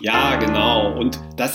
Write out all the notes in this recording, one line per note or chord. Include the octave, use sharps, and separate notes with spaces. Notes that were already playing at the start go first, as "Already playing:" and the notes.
D#2 C#4 D4 F4 A4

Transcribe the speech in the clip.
Ja, genau. Und das